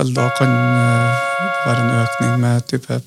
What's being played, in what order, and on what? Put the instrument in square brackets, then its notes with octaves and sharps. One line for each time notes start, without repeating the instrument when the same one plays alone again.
[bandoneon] C#5 F5